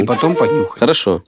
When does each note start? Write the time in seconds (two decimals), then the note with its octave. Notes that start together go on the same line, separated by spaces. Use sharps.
0.11 G5
0.17 C#6
0.23 G#4
0.29 E5
0.34 A#4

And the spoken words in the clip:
и потом понюхать. Хорошо.